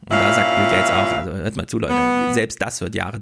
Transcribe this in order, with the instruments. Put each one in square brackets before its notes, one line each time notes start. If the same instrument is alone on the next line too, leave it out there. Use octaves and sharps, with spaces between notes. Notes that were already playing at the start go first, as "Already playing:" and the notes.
[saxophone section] G2 A#2 C#4 E4 F4 F5
B3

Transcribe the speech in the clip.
Und da sagt Bill Gates auch, also hört mal zu, Leute, selbst das wird Jahre